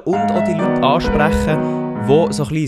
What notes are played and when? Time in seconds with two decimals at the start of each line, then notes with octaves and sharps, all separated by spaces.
0.13 G#2 F5
0.36 E5
0.58 D#3 F#3 B3 D5
1.04 G#2 B4
1.12 A#4
1.20 B4
1.50 D#3 F#3 B3
1.95 G#2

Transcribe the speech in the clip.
und auch die Leute ansprechen, die so ein bisschen